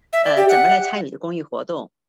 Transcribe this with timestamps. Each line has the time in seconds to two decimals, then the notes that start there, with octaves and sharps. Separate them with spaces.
0.13 E5
0.25 D5
0.37 G4
0.49 F#5